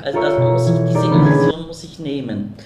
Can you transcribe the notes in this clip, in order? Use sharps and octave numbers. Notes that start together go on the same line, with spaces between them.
F4 G4 A4 A#4 C#5 E5
B2
E3
D#4 G4 A#4 D5
D3 E3 A3 B3 C#4 B4
G#4 D#5 G#5